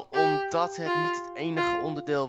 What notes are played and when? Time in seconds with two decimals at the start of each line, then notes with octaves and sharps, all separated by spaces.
0.14 G4
0.86 F4
1.57 F4